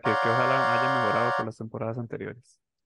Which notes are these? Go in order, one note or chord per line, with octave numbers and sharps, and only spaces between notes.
C#5 D5 F5 F#5 A#5 C6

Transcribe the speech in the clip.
Que, que ojalá haya mejorado por las temporadas anteriores.